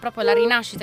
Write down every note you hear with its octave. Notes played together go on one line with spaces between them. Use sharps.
A#4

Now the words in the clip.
proprio la rinascita